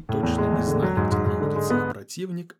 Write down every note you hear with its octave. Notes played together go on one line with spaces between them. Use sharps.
A2
E2
G#3
E2
D3
F#3
G#2
G#2
G#2
D3
G#3
B3